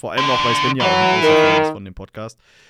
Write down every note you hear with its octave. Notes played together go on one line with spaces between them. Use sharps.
E2 D3
E3 F#3
D#3 A#4